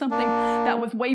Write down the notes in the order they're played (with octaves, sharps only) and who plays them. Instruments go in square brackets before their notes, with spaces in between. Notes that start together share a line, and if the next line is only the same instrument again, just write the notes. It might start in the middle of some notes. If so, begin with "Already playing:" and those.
[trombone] A#3 [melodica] D4